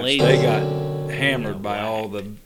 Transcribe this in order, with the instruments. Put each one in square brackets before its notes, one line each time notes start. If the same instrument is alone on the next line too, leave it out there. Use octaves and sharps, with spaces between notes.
[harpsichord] B1 F#2 D3 C4 C#4